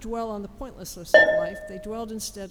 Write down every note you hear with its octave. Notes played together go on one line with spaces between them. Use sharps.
D#5